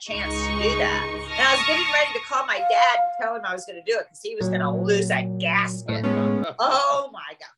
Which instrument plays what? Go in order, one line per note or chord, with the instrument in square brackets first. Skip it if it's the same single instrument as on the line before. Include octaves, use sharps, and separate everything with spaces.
[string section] C#2 G#2 G#3 D#4 C#6
A5 C#6 D#6 F6 A#6
[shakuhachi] F5
[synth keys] A#2 [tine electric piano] F#3
[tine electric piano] A2 [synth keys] A3
[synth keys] G#3 B3 C#4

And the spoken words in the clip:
chance to do that. And I was getting ready to call my dad and tell him I was going to do it because he was going to lose that gasket. oh my god!